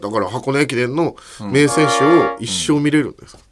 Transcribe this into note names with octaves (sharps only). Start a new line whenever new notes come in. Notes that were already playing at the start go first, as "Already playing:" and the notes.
C#4 F4 A#4 D5 F5